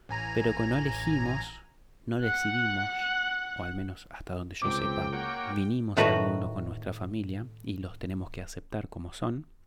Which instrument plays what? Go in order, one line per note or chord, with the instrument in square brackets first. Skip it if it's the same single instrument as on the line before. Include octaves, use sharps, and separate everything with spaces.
[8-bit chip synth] A1 G#5 A#5
[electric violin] F#5 F#6
[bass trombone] C#2 [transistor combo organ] C3 [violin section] G5 [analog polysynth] D6
[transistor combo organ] A#3 F#4 C#5
[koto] A2 D#3 F#4 B4 A#5